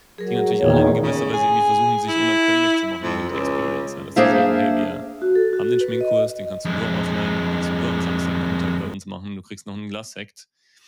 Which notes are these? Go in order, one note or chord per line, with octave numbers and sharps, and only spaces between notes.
F#3 G#4 A#4
E2 A#2 D#3 C#5
C#3
G#4
E4
F2
C#2
A#3 D4 G#4 C5 E5 F5
F#4
A4
F#4
B4
D#5
F2 G#3